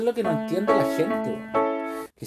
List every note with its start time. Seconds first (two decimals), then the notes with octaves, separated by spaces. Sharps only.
0.24 A3
0.67 C#4 E4 A4 C#5
1.10 A3
1.54 C#4 E4 A4 C#5